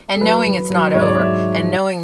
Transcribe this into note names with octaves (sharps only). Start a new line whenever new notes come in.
A4
F#3 B4
F#3
F#3
G#2 C#5
D5
C#5
F#3 E5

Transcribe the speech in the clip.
And knowing it's not over and knowing